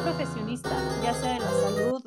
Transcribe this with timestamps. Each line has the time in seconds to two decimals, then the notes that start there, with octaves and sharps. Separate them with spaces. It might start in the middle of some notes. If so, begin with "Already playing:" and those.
Already playing: E2 C#3 E3 F4
0.64 C#2 C3 D#3 F#4
0.77 F#4
0.90 G#4
1.02 A4
1.13 G#4
1.22 A4
1.39 G2 G4
1.43 E3
1.48 C5
1.58 C#5
1.67 D5
1.76 D#5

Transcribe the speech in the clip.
profesionista, ya sea de la salud